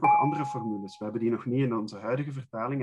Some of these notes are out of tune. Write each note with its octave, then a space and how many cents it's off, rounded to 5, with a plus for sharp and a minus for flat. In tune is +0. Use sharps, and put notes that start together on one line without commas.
G#5 +10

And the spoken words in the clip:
nog andere formules. We hebben die nog niet in onze huidige vertaling.